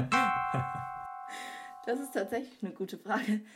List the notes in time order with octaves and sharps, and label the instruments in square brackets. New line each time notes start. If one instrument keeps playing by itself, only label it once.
[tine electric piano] F#5 G5 C6 C#6 E6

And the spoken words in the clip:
Das ist tatsächlich eine gute Frage.